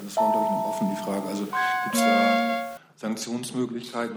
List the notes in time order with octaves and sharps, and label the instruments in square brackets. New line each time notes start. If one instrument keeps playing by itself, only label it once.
[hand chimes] E5 A5 A#5
[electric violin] F#5 [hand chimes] C6 G6 G#6
[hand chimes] A#3 [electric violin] C#5 F5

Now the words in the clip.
Das war, glaube ich, noch offen, die Frage. Also gibt es da Sanktionsmöglichkeiten